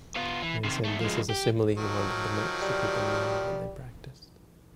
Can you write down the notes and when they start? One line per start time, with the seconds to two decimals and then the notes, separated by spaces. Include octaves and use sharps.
0.15 B3 F4
0.42 E3
0.64 C3 D#3
0.85 E2 A3
1.01 F3 G#3
1.30 G4
1.77 D#3 F3 F#3
2.62 G3